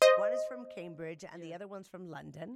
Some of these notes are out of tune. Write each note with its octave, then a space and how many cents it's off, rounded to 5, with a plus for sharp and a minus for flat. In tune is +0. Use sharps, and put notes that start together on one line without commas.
C5 +0 D#5 +0